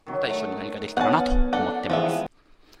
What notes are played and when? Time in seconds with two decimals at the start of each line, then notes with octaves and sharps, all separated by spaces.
0.06 D#3 F#3
0.30 A3
0.97 B3 C#4 F#5 G#5 A5
1.53 D4 A4 F#5
1.90 C3 E3 F3 G#3 B3 E5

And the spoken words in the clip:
また一緒に何かできたらなと思ってます。